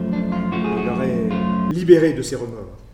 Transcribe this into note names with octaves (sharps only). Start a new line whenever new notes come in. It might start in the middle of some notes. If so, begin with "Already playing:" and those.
Already playing: F#2 F3 A3
D4
F4
F#2 F3 A3 F#4
G#4
F#4
F#2 F3 A3 F4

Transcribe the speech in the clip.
Et il l'aurait libéré de ses remords.